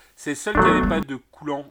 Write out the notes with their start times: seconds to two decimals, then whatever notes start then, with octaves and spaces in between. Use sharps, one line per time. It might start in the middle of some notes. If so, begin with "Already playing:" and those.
0.55 F#3 A3 B3 D4
0.83 G3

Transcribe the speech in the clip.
c'est le seul qui avait pas de coulant.